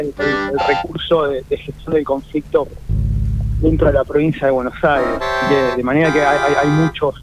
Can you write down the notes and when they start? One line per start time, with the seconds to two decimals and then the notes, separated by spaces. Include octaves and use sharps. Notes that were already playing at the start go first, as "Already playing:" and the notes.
0.19 G3 D4
0.58 F5 G5 A5
2.89 G#1 C#2
4.95 C4 C#4 D#4 E4 A#4
5.21 G4 C5 C#5 E5 G5 A5
6.04 F4 G4 G#4 G5 B5 D6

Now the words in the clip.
es el, recurso de, de, gestión del conflicto dentro de la provincia de Buenos Aires. Así que de manera que hay, muchos